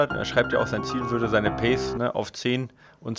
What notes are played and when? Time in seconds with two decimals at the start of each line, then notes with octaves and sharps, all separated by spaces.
0.10 C2 F6
0.33 C3
0.44 F6
0.52 G6
0.55 C3 F6
0.78 G3 C#6
0.90 D#6
1.00 C2 C#6
1.23 C2
1.46 C2
1.68 G3